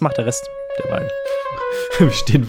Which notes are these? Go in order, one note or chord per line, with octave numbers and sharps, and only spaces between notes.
C#5
C#5
C5
C#5
C5
C#5
C5
B4
B4
C#5